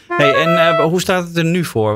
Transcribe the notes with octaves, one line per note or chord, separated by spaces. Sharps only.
F4
E5
C#5
E5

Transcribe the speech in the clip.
Hey, en eh, hoe staat het er nu voor?